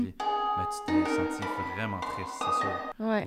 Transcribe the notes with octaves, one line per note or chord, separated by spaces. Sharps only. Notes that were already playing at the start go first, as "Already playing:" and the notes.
G#4
D#4
A#4
B5
C6
D#6
D#5